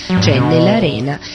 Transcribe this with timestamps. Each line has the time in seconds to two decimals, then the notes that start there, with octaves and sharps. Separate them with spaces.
0.10 F#3
0.17 G2
0.24 A2
0.32 B2